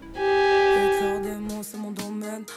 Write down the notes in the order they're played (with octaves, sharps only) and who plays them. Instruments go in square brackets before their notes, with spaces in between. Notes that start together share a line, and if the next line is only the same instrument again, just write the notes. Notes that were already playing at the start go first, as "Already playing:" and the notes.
[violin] G4 G#5